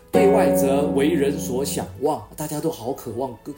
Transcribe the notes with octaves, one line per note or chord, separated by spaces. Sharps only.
E2 F#3 C#4 G4 F#5